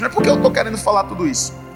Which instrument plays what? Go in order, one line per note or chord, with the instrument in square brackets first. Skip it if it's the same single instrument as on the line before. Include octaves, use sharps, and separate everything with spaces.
[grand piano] G2 F3 A3 D4